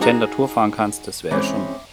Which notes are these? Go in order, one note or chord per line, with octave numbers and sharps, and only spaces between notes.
D#4 F#4 G#4
E3 G#3 C4 C#4